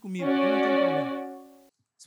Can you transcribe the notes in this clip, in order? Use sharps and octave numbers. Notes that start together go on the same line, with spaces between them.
C#4 F#4 D5